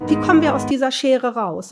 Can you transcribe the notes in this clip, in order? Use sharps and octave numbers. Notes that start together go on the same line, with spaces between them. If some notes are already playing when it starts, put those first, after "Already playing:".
Already playing: G#2 D#3 B3
G#3
D#3
B3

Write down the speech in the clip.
Wie kommen wir aus dieser Schere raus?